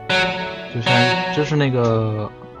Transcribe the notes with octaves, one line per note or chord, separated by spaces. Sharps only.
F#3
F#3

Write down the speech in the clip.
就像就是那个